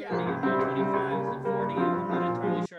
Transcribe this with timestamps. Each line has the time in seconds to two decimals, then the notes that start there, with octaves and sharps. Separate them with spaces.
0.09 G#2 F3 A#3
0.27 C#2
0.43 C3 G3 C4
0.59 C#2
0.77 C3 G3 C4
0.94 C#2
1.10 C#3 G3 A#3
1.27 C#2
1.44 C#3 G3 A#3
1.59 G2
1.76 F3 C4 F4
1.93 G2
2.09 F3 C4 F4
2.27 A#2
2.43 F3 G#3